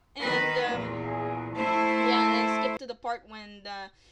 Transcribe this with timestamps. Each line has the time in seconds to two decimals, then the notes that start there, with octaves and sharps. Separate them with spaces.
0.19 D#3 B4
0.67 E2 A#2
1.06 G#4
1.55 A3 E4 C5 A5